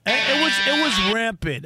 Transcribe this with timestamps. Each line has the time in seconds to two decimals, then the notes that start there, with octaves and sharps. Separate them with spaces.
0.08 A3
0.22 F#3
0.29 G3
0.84 E3
0.91 F#3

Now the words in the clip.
It it was it was rampant.